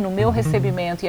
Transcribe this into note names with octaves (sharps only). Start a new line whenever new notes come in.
A#2
F2
A#2
D#3
C3